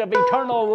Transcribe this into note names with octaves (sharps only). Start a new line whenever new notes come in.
B4